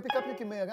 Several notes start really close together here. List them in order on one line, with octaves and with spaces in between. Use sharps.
G#5 C#5 G#4 F4 F#4